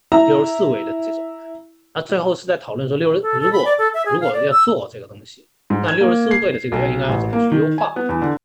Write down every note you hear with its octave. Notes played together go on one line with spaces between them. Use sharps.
E4 A#5
A4
A4
B5
D5
A4
E5
G#4
F5
D5
E6
G#2
G#6
A#3
C7
B1
A1
A#3
D#3
G#5
B3
E2
D3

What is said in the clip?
六十四位的这种，那最后是在讨论说六十如果如果要做这个东西，那六十四位的这个要应该要怎么去优化，